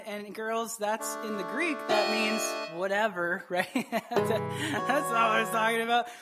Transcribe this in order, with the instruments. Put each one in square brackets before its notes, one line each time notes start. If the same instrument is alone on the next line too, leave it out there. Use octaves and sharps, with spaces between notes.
[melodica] A3 D4
[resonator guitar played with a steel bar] F4 G4 [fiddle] D#5 E5
[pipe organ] G#2 C3 [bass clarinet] E3 [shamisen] G#3
[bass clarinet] E3 [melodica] F#4 C#5 [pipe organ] C#6